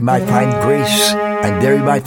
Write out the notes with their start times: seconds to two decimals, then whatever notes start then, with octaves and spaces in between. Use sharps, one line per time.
0.09 F#3
0.19 F#3
0.26 G#3
1.63 G#3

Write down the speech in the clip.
might find grace, and there we might